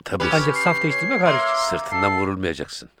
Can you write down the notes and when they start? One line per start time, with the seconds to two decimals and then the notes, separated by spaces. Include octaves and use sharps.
0.20 C#4 G4 B4
0.56 C7
0.90 C#5 C7
1.26 A#3 E5 C6
1.91 A4 C7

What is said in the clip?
tabii. Ancak saf değiştirmek hariç. Sırtından vurulmayacaksın.